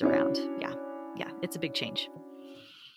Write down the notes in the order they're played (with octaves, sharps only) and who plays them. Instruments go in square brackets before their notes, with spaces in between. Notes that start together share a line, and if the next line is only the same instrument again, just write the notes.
[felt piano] C#4 D4 E4 F#4 C#5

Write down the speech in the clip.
around. Yeah. Yeah, it's a big change.